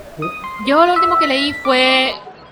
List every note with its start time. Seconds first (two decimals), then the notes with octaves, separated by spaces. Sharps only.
0.22 D#6
0.44 C6
0.96 E5
1.23 B6
1.65 D6